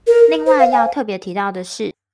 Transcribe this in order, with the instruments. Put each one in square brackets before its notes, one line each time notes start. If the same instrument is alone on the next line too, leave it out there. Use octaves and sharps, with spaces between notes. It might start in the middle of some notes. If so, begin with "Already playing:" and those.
[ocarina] A#4
C5
F5
G#5